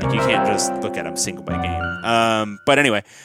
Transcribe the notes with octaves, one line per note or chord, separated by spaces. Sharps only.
C#2 C3 A#4 D5 G#5 C#6
A#4 C5 E5
G3 C4 F4 C#5 G5 F#6
F2 D5 F#5
F6 F#6